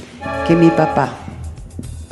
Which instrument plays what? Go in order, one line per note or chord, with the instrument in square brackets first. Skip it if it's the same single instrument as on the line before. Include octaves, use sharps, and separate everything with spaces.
[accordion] A3 C#4 D5 G#5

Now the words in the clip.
que mi papá